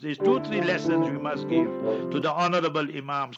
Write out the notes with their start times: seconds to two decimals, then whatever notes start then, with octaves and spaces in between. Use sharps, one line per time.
0.20 D3 G3 G4
0.36 E4
0.52 D3 F3 F4
0.68 A3
0.84 D3 E3 E4
1.01 C4
1.17 D3
1.33 G3
1.49 E3 E4 F4
1.65 C4
1.81 A2 C3 A3
1.98 F3